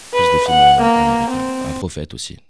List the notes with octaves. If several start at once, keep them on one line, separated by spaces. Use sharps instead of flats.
B4
F#5
A#3
C4